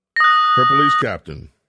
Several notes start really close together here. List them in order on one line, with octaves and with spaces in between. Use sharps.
A#6 D#6 F#6